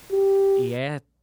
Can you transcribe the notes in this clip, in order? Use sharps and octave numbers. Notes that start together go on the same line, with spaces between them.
G4